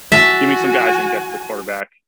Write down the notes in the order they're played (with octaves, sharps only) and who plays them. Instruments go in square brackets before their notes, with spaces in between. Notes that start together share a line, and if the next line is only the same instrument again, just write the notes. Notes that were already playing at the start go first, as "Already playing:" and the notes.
[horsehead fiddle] F#4 G#5 [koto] E5 A5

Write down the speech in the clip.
give me some guys and get to the quarterback